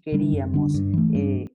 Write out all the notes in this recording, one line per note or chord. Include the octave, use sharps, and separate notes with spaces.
D3 G3 D4
F#2
D3 G3 D4
G2
E3 A3
G2